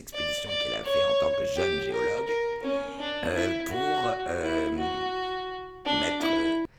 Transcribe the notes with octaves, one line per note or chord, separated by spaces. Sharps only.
D5
D5
C#5
G4
A#4
A#4
C#4
D4
E4
F#4
E4
F#4
D4
E4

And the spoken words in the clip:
expéditions qu'il a fait en tant que jeune géologue, pour mettre euh,